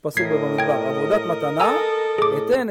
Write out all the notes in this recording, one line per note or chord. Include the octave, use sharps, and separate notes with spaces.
A2 A#4 D#5 G#6 B6 C7
G5 G#6
A4 G#5 A#5 E6
A2 G#4 D6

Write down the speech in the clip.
פסוק במדבר, עבודת מתנה אתן